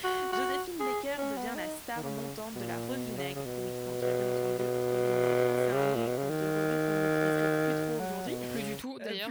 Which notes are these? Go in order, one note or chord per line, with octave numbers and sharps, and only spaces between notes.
F#4
F#4
G#4
C#4
B3
D#4
D#3
C#3
B2
A#2
B2
C#3
C#3
B2
B2
B2
C#3
A#2
B2
C#3
D#3
F#3
B2
C#3